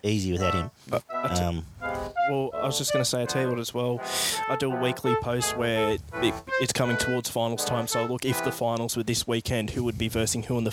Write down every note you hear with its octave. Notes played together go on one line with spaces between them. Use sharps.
D3 A3 E5
B2 B3 E5
C3 G#3 B3 F5
F5
D3 A3 E5
D5
D3 F3 B3 C5
C3 F3 G#3 B3
A4
C3 F3 B3
A4
B2 A3 G#4
A4
A2 E3 A3 B4
C5
B2 A3 B4
D3 G#3 B3
A4
C3 E3 B3 B4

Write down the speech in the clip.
easy without him. I- I t- Um, Well, I was just going to say, I tell you what, as well, I do a weekly post where it, it's coming towards finals time. So, look, if the finals were this weekend, who would be versing who in the